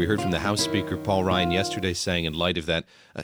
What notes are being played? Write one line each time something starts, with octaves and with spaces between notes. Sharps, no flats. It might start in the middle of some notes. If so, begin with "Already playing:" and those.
Already playing: D#2 C#3 E3
F4
E4
D#4
F#2 D#3 E4
F4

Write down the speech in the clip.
We heard from the House Speaker Paul Ryan yesterday saying, in light of that uh,